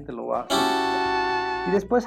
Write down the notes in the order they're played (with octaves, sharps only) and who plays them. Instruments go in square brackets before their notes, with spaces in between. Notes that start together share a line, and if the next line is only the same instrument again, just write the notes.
[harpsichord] C#4 E4 G4 [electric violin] F#4 A5